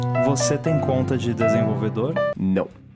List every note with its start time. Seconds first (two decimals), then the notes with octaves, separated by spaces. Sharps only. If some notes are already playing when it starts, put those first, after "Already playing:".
Already playing: B2 B3
0.15 E5
0.40 D5
0.65 G2 D3 F3 C4 E5
1.40 C3 E3 G3 E5
2.16 D5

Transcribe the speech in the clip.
Você tem conta de desenvolvedor? Não.